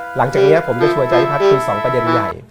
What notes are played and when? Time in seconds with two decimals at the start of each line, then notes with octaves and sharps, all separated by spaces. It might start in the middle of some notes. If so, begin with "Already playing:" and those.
Already playing: E4 B4 F5
0.35 G3
0.81 F3 E4 A4 E5
1.12 F3
1.41 G3
2.07 E3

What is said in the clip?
หลังจากนี้ผมจะชวนอาจารย์พิพัฒน์คุย 2 ประเด็นใหญ่